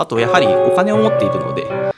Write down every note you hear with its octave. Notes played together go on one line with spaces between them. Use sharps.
C#3 F#3 A3 C5
C#5
G#4
G4
G#4
C3 E3 C#5
D5
C#5
C3 E3 G3